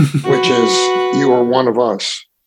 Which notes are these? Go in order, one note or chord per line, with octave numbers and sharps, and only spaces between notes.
F#4 B4